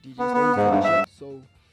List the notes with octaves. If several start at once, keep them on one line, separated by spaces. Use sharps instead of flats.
B3
B3
G#2
G2
E5